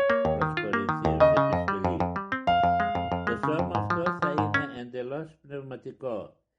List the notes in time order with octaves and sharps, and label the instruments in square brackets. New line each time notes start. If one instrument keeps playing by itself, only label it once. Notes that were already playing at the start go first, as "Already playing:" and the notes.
Already playing: [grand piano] C#5
[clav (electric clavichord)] A#3
D#2
D#3
F4
A#3
D#3
D#2
[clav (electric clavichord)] C#3 [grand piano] D#5
[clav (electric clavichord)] C#3
F2
G3
F2
F2
G3
C4
[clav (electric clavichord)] F2 [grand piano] F5
[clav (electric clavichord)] F2
G#3
F2
F2
G#3
C#3
F2
G#2
F3
F3
F3
G#2
C#4